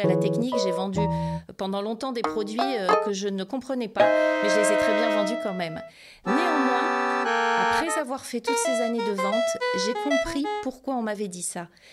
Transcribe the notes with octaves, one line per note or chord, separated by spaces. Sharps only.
D#3 F3 E4 G#4 B4 C#5
B4 C#5 D#5 B5
D#2 E3 D5 A#5
D#3
G4 F5
G#4 A4 D#5
D#4 C5 D#5 E5 G#5
B3 C#4 G4 A5 E6
A#3 A4 A#4 G5 G#5 F#6
A4 D#5
A#4
E5
A#4
C5
E5
B4
G#4
E5
E4
G#4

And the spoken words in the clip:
à la technique, j'ai vendu pendant longtemps des produits que je ne comprenais pas, mais je les ai très bien vendus quand même. Néanmoins, après avoir fait toutes ces années de vente, j'ai compris pourquoi on m'avait dit ça.